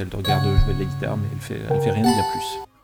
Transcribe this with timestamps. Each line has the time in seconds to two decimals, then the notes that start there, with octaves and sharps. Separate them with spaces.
0.25 C#2 G2 C#3 C#5 F#5
1.69 C#3 A#4 G5
2.04 G4 F#5 A5 B5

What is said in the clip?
Elle te regarde jouer de la guitare, mais elle fait, elle fait rien de bien plus.